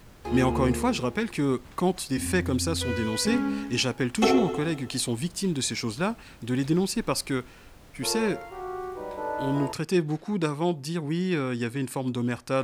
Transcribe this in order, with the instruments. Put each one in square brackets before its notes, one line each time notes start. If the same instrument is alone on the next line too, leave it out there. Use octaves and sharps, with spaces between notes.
[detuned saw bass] D2 [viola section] A#3 [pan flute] F4 [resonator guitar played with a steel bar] G#4
[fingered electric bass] F2 C4
[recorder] B4
[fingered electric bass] G#3 [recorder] C#4
[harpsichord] C4 F#4 A4 E5
[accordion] F4 A4 A#4 C#5 F5 C6
F5
F#4 G4
F#3 G3 D#4 B4
D4 D#4 A4 B4
D4 E4 F4 G#4 A#5